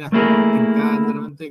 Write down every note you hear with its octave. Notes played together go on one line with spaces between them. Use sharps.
A3 A#3 E4 G#4 A#4